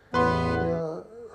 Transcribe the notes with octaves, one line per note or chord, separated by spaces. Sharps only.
A1 E2 B3 B4 C6